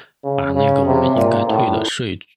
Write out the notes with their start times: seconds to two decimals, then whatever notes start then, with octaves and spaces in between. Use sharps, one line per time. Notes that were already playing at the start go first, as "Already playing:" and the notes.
0.24 C#3
0.55 C#3
0.86 C3
1.16 A#2
1.47 A2